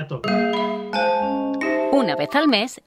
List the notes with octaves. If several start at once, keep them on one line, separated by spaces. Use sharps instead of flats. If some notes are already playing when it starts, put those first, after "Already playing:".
G3 A#3 G#4 F5
E5 B5
G#3 C5 G#5 A5
C#4 D#5
D#4 G4 C5 E5 A5 A#6
D6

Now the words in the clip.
ya toca. Una vez al mes,